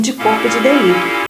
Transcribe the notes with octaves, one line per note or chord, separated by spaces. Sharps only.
A#2 C#4 E4 G4 A4 F5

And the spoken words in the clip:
de corpo de delito,